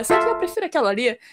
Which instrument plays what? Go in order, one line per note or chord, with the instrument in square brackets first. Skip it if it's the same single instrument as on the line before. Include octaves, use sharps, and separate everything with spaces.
[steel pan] F4 A4 E5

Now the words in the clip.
Essa aqui eu prefiro aquela ali.